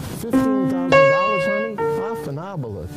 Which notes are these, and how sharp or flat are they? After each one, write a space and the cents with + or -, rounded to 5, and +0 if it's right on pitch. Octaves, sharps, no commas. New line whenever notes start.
C4 +10
C#5 -25
A#4 -40